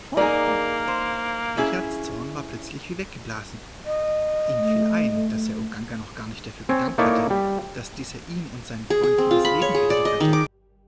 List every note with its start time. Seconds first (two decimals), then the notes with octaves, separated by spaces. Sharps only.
0.17 A#3 D#4 G#4 A#4 D5
0.88 C5
1.57 C#4 E4 G#4
3.85 D#5
4.58 A3
6.69 C4 C#5 G#5
6.98 A#3 D#4 E4 A4 C#5 D5
7.30 G3
8.90 G#4
9.03 G#4
9.18 C4
9.31 F4
9.45 B5
9.62 C#5
9.75 G#4
9.90 D5
10.05 D#5
10.20 D#3
10.33 D6